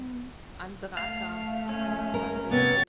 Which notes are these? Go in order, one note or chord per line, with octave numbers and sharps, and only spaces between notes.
A3 F5
C#4
A#4
C3 B3 C#5 A6